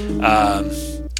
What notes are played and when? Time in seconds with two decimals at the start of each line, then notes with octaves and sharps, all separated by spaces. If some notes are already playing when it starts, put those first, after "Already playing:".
Already playing: G#3
0.09 D#3
0.24 D3
0.40 D4